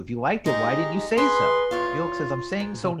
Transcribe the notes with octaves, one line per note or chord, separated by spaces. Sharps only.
G#3 D#4 G4 D#5
G#4 B4 C6
E2 F4 C#5 F5
G#2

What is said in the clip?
If you liked it, why didn't you say so? Felix says, I'm saying so mm-hmm.